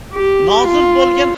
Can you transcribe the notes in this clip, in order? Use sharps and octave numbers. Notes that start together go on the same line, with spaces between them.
G4
F4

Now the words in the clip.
nozil bo'lgan